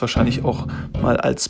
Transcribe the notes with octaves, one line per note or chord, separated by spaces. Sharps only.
F1 D2 C3 C4
F#1 D#3